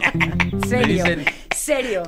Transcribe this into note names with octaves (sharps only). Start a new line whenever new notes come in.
F1 F2 C3 E3
F2 F3
G2 G3
F1 F2 A2 C3 A3
F2 F3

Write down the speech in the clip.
Serio. dicen- Serio.